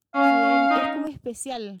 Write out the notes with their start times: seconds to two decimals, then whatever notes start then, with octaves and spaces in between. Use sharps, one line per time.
0.14 C#4 F5
0.43 C#4
0.70 D#4